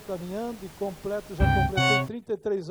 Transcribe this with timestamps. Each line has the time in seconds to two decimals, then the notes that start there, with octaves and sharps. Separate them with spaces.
1.40 C#2 G2 C3 G5
1.77 C3 C#5 F#5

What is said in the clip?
caminhando e completo, já completei 33